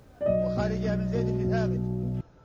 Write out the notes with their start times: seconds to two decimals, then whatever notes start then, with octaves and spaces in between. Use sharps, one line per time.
0.21 D5
0.26 B1 D#5
0.56 B1
0.86 B1
1.15 B2
1.44 B1
1.74 B2
2.03 B2